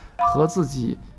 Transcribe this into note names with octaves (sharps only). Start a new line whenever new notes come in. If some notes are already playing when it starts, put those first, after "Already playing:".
F5 B5 D6